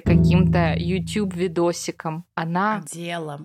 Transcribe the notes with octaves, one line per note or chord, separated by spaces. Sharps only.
A1 E2 E3 F#3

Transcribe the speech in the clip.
каким-то YouTube-видосиком. Она Делом.